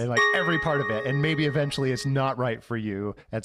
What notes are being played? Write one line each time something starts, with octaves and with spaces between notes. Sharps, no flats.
G#4 C#6 D6 A#6